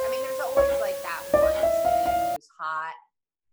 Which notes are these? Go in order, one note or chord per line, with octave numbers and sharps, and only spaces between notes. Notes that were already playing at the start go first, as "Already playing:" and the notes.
Already playing: C5
C#5
D5
D#5
E5
F5
F5